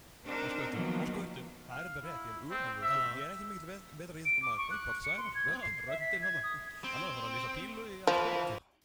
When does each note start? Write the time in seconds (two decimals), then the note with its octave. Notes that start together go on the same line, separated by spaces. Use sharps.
0.24 C4 D4 D#4 A#4
0.72 D#3 F3 F#3 A#3 B3
1.71 F5
2.03 E4
2.51 C4
2.82 E5
4.25 D7
4.42 D6
4.57 C#6
4.71 F#6
5.04 C#7
5.18 C6
5.35 G#6
5.62 C7
5.88 E5
6.00 B6
6.22 G#6
6.43 D#6
6.84 C4
8.07 E3 F3